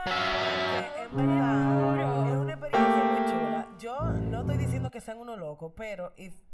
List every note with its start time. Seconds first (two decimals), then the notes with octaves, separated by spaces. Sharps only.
0.07 F#3 E5
1.13 C#3
2.73 A3 A#3 G4
4.00 A1 F#2
4.39 F2 B2